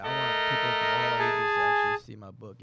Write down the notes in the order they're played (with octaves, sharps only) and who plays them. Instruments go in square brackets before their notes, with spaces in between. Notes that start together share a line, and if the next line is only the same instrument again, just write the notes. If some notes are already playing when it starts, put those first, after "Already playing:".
[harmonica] A3 A#4 D#5
[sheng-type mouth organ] G#4 G#5 A5